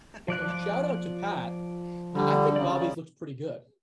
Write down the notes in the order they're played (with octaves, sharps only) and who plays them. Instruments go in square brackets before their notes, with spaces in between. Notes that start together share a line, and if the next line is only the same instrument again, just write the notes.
[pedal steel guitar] F3 D5 F#6
[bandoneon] D3 G3
[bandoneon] C#3 [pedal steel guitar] D5